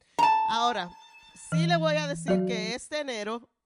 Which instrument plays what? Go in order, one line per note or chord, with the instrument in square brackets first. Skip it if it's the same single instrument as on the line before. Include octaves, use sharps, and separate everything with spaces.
[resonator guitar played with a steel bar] A5 A#5
[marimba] E3
F#3 F#4 D5